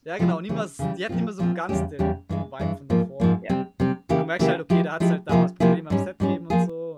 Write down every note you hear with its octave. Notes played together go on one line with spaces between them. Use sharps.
C3 F3 G#3 E4
C#3 E3 G3
C#3 E3 G3
A#2 F3 G#3 C4 F4
A#2 F3 G#3 C4 F4
E2 C#3 G3 C#4 G4
E2 C#3 G3 C#4 G4
G2 E3 G#3
G2 E3 G#3
G#2 F3 A#3
G#2 F3 A#3
C3 G3 C4
C3 G3 C4
C#3 E3 A#3 E4 G4
C#3 E3 A#3 E4 G4
F3 G#3 E4 G4
F3 G#3 E4 G4
C3 F3 A#3 E4 G#4
C3 F3 A#3 E4 G#4
G#2 G3 C#4
G#2 G3 C#4
F3 A#3 F4 G#4